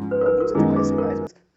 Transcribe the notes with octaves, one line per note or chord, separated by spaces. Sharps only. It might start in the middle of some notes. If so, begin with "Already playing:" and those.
Already playing: G#2 F3 G#3 C#4
B4
A#4
B4
A#4
F#2 D#3 G#3 B3 D#4 G#4
G#4
A#4